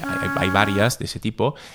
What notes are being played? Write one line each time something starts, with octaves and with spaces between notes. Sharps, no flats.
C#4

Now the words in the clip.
hay, varias de ese tipo,